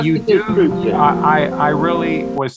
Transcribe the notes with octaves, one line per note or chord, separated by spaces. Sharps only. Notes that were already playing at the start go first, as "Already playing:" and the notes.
Already playing: A#3
F3
G3
F3
G3
A#3
F3
G3
A#3
C4
C4
G3
A#3
C4
A#3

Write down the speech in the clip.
you do. I, I really was